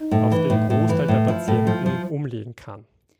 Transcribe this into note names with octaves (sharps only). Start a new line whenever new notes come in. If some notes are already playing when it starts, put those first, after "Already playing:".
Already playing: D#4
A2
E3
A2
A2
E3
A2
F3 E4
A2
F3
F3